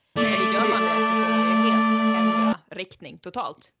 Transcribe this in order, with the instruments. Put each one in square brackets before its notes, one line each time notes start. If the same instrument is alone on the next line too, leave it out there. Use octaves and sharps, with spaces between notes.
[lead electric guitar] A3 [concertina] D5